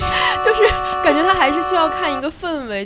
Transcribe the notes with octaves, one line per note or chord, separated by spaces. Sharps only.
F#4 D5 E6